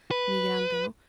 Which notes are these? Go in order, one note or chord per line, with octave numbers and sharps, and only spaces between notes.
B4